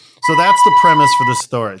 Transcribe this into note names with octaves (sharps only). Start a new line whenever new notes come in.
B5